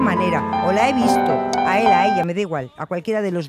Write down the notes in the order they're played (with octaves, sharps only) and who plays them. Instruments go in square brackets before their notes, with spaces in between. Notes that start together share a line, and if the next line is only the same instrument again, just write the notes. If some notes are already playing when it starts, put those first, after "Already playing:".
Already playing: [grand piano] F#2 E3 A3 C4 B5 C6
B5
A5
G5
A5
G5
B2 G3 C4 F#5
G5
F#5
E5
F#5
G5
G5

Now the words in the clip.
manera. O la he visto a él, a ella, me da igual, a cualquiera de los